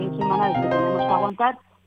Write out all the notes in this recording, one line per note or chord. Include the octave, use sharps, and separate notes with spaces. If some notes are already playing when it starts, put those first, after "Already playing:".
Already playing: C3 D#3
A#5
G#5
G5
C3 F3 D#5 F5
C5
D#5
G5
G#5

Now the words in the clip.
semanales que tenemos que aguantar.